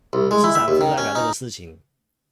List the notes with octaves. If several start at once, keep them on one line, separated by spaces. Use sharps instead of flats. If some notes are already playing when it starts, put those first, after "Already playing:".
C2
G#3
E4
E5
D#2
D#3
C#4
D#4